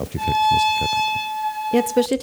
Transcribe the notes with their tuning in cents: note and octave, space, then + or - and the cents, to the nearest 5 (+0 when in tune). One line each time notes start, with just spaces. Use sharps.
A5 -35
A5 -40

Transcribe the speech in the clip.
auf die Verhältnismäßigkeit einkommen. Jetzt besteht